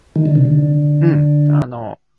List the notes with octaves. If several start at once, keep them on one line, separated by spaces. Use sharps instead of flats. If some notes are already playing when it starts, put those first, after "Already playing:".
D#3
D3
C3
D3